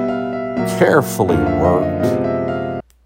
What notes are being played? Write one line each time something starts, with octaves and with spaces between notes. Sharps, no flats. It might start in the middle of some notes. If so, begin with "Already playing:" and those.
Already playing: B2 G3 B3 E5
F5
E5
A#2 F#3 A#3 E5
F#2 D3 F3 A#3 F5
E5
D#5
D#5
C3 F3 G#3 B3 D#5
E5
F5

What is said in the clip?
carefully worked,